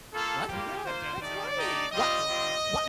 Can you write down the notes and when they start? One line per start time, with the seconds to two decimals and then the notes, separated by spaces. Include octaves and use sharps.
0.12 A#3 F4 A4
0.48 G3 A#3 F4 G4
0.84 A#3 F4 C5
1.20 A3 D#4 G4 D5
1.55 A3 D#4 G4
1.92 G3 C4 F4 D#5
2.27 G3 C4 F4